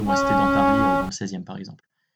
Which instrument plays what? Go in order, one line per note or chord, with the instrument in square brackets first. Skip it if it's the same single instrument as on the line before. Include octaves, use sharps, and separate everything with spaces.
[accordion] C#4